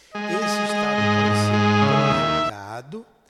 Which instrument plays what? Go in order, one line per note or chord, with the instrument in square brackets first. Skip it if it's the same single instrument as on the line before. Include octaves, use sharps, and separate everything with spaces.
[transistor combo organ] G#3 [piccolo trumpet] D#5
[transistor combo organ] G#3
G#3
G#2
G#2
G#3
[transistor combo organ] C#3 [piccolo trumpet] E5
[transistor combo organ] D#2